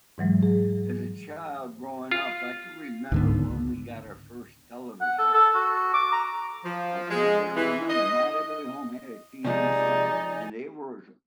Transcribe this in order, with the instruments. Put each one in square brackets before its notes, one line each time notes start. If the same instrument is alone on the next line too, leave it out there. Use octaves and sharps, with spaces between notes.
[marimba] G#2 E3 F#3 G#3
G#4
[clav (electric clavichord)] F4
[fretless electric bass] C#2 D3 B3 [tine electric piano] G#2
[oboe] F#5
A4
A4
F#4
D6
A#5
[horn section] F3
G#3
E3
D#5
[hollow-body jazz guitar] C3 F3 G#3 [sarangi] D#4 [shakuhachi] D5 [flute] G#5